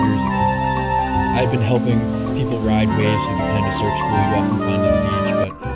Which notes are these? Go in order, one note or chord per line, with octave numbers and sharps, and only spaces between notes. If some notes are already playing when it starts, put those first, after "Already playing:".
Already playing: C2 C3 G3 C4 A#5
A5
A5
A2 A3 C4
D2 D3 F#3 C4 A#5
C6
C6
A#5
A#5
A5
G5
A2 G3 D4
D#5
D5
D#5